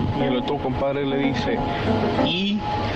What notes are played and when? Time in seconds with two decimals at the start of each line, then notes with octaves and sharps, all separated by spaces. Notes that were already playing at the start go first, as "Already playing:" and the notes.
0.20 B3 C#4
1.11 B3 C#4
1.23 A#3 C4
1.34 A3 B3
1.46 B3 C#4
1.57 B3 C#4
1.87 A3 B3
2.03 G#3 A#3
2.18 C4 D4